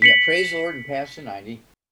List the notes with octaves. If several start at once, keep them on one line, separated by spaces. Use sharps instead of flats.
B6 C#7 F#7